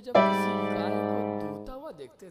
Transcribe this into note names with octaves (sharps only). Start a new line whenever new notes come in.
G#2 G3 D5 E5